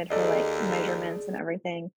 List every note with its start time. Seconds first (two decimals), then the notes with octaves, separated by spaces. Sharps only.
0.10 D#2 G#4 A4 D5 D#5